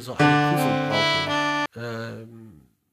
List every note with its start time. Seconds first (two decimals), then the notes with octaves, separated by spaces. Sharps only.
0.19 D3 D4
0.56 C4
0.92 E4
1.29 D4